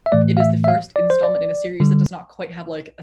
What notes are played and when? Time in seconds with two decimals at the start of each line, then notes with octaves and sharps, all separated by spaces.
0.06 E5
0.12 A2 E3 A3 D5
0.37 F5
0.40 E5
0.64 E5
0.68 F5
0.96 D5
1.10 C5
1.23 D5
1.80 D3 G3